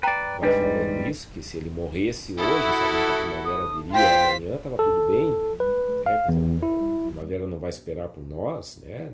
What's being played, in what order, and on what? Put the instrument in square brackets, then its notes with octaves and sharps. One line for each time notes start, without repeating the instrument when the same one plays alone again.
[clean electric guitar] B4 D5 [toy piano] G5 A#5
[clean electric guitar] G#2 G3 [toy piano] D4 B4 D#5
[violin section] E4 F#4 A4 [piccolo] D#6
[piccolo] D#6
[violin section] F4 C5 B6 [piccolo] G5
[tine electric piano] A4
B4
F5
E2
E4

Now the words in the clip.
vai falando isso, que se ele morresse hoje, sabendo que a primavera viria amanhã, estava tudo bem, né? Dizer, a primavera não vai esperar por nós, né?